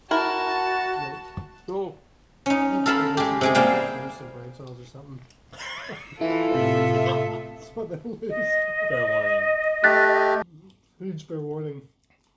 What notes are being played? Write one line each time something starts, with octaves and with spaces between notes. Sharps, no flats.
E4 F#4 A#4 A5
C#4 D#4
A4 A#4 F5 A5 B5
G#3 G4
C3 G#3 G#4
G3 A#3 G#4 C5 F5 G5
E3 E4 F4 A4
A2 C3 E5
D#5
A3 G4 F#6 A6 B6